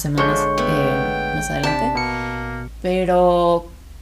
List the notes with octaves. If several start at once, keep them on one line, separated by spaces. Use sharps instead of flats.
D3 F3 G#3 D4 C#5 G6
A3 B3 G5
C3 D4 A5 B6
B2 A#3 C#7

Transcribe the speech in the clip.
semanas eh, más adelante pero